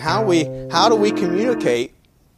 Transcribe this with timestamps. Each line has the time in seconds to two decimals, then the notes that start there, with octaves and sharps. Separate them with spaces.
0.08 C3
0.76 A3 D#4 F4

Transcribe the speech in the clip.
How we how do we communicate